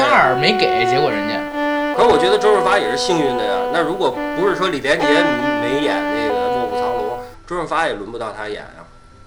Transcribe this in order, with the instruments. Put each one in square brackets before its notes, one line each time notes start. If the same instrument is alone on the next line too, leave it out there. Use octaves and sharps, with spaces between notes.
[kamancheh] F#4
D4
D4
B3
B3
B3
D4
D4
D4
D4
B3
B3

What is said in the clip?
二没给，结果人家可是我觉得周润发也是幸运的呀。那如果不是说李连杰没演那个《卧虎藏龙》，周润发也轮不到他演呀，